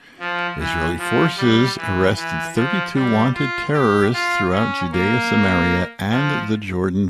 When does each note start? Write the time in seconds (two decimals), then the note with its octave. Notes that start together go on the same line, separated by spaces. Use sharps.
0.19 F3
0.58 E3
0.98 F3
1.37 G3
1.77 E3
2.16 E3
2.55 F3
2.95 G3
3.34 F4
3.74 G4
4.13 F4
4.53 C#4
4.92 A#3
6.10 F3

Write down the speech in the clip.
Israeli forces arrested 32 wanted terrorists throughout Judea, Samaria, and the Jordan